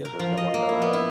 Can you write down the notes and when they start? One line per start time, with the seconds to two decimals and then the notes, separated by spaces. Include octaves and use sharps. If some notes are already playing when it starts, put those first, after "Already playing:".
0.05 A#4
0.19 F3
0.37 D#5
0.54 A#3
0.69 E4
0.82 B3
0.93 E4